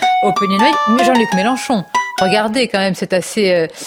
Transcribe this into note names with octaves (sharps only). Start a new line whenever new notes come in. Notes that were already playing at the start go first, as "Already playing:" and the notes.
F#5
D6
A5
D5
F4
A#5
G#5
B5
F#5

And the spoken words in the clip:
Opinion Mais Jean-Luc Mélenchon, regardez quand même, c'est assez, euh,